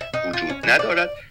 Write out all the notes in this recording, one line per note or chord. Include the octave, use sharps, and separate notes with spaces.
E5
D#4
F4
C#4
E3
D5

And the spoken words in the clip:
وجود ندارد